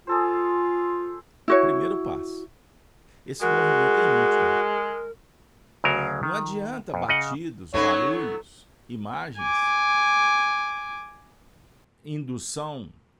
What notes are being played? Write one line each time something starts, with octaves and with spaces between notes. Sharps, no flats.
F4 G#4 A4 C5
E4 F#4 C#5
G#3 F#4 G#4 A#4
D2 C#3 F#3 A#4
D#3
F2
C#3 D#5 F#5
F#3 A3 B3 C#4 D#4 C#5
G#5 D6